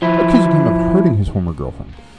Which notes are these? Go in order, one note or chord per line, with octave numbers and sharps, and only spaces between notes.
F3 E4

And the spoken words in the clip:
accusing him of hurting his former girlfriend.